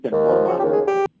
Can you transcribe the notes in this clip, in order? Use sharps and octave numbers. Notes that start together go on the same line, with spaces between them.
D#2
F3
C#3 F#4
G4
D#2
G#4
G4